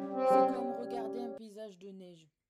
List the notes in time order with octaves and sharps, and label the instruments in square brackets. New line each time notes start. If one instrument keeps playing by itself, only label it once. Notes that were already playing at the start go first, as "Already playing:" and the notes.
Already playing: [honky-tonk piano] G3 C#4 G4
[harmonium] C4
[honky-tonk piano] G3 C#4 G4